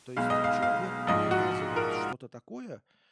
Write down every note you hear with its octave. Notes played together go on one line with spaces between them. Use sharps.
B1 B2 G#3 F5
D#5
F5
F5
A#1 G#2 F3 D#5
F#4
A#4